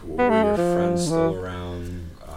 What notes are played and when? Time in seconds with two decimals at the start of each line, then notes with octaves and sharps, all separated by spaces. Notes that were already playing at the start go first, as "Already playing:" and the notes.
0.18 B3
0.30 A3
0.43 G#3
0.57 F3
1.06 D3
1.10 E3